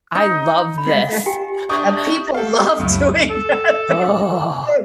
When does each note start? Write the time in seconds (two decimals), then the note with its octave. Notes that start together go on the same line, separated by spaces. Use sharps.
0.15 D#4
0.78 B5
0.91 D#5 F5 F#5
1.12 F4
1.26 G4 G5 G#5
1.69 D4 G4 D#5 E5 C#6 D#6
2.34 G4 A4 F5
2.79 C#2 F#2 A2
3.30 A4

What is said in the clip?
I love this. And people love doing that. Oh,